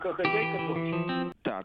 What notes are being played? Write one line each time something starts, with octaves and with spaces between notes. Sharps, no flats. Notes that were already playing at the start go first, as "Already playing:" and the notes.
E3 G4
E3
E3
E3
F3
C4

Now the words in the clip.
как хозяйка дочь. Так.